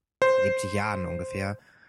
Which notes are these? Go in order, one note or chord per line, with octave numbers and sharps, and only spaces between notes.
C5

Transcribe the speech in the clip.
70 Jahren ungefähr.